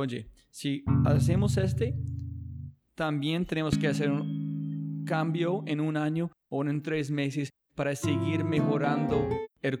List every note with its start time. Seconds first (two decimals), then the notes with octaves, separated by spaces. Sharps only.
0.87 F2 A#2 C#3
3.73 D#3 G#3 C#4
8.03 G#2 F3 E4
8.57 D#3 A3 B3 C#4 D#4
8.84 A#3 C4 G4
9.09 E1 A#1 G#4 C#5
9.31 A4